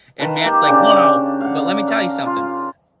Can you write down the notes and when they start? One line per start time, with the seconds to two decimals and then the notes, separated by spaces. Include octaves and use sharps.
0.19 D#3 B4 F5 A5
0.44 A#3 G4
0.68 C#3 D4 D6
1.41 F5 F#5
1.88 F5
2.26 F4